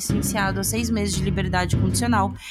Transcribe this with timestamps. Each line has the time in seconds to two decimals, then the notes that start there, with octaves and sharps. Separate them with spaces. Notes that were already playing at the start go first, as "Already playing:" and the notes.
0.09 C3 G3 C4 C#4
0.36 G#1 A2 C#3
0.76 E2
1.13 G1 C#2 D3
1.73 G#2 C3 B3
1.90 F#2 F#3 B3